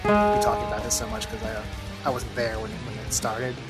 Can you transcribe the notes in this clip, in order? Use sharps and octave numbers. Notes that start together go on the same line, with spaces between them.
G#3 G#4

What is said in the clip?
be talking about this so much because I I wasn't there when it, when it started.